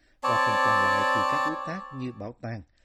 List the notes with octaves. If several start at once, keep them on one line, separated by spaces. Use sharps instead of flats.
C4 C#5 D5 A5